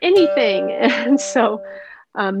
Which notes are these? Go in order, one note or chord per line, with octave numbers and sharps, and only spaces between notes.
G3 G4